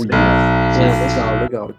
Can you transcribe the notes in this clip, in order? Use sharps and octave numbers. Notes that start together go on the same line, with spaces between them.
B1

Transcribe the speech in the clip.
Olha. Exato. legal, legal.